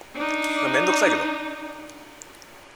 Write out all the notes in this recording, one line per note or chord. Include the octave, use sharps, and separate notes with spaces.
D4 D#4